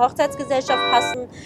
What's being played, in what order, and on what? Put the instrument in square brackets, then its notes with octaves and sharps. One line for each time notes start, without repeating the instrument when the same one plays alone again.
[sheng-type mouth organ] C#5
[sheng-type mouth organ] D4 F4 B4 [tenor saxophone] G4